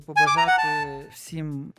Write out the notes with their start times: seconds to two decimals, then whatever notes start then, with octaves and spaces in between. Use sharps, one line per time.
0.17 G#5
0.27 D6
0.37 A#5
0.48 F#5
0.58 A5